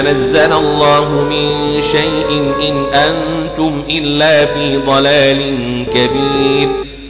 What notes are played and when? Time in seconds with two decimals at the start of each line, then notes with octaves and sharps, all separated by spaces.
0.02 G4
0.21 G4
0.40 A4
0.57 A4
0.76 A#4
1.12 B4
1.50 A4
1.68 A4
1.86 A#4
2.04 C5
2.22 C#5
2.47 C#5
2.70 C#5
2.95 C5
4.41 B4
5.87 A4
6.11 G#4
6.35 G4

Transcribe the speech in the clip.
نزل الله من شيء إن أنتم إلا في ضلال كبير